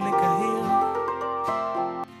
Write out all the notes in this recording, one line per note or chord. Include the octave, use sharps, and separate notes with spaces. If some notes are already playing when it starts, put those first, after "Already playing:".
Already playing: F3 C4 F4 C5 D5
G4 A#4
G4
A4
A#4
C5
A#4 D5
C5 E5
F3 C4 F4